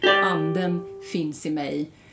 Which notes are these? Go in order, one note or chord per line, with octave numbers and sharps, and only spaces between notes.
G4 D5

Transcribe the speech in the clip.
Anden finns i mig.